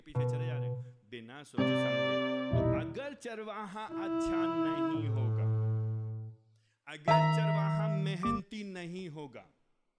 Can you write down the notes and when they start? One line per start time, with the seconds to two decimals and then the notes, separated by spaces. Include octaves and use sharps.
0.15 B2
1.58 C3 D5
2.51 A#1 E2 B2 G3 D#4 E4
3.92 E4
5.00 A2
7.08 D#3 E5 A#5
8.23 G1 A#3 D6